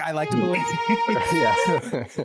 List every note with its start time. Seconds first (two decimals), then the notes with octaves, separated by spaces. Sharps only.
0.19 G#4
0.53 A#4
1.23 A#4